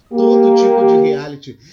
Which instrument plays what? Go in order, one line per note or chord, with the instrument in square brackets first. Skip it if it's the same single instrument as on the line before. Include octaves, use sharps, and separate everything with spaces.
[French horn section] A#3 G4